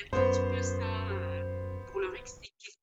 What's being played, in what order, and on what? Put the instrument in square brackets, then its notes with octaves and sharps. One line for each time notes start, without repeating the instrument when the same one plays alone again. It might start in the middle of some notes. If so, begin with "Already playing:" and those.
[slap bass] F#2 [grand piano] B3 C5